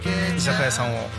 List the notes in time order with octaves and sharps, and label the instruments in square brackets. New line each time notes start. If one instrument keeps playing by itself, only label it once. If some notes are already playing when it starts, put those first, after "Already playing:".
[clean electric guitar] F3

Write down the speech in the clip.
居酒屋さんを